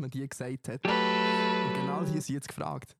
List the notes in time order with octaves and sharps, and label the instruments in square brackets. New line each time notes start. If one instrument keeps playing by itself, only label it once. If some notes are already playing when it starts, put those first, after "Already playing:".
[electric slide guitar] F#3 G4 [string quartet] A3 A4 B4